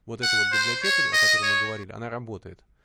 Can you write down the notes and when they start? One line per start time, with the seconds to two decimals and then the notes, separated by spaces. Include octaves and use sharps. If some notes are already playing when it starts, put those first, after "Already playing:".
0.22 F#5
0.52 C5
0.83 C#5
1.13 D#5
1.43 C#5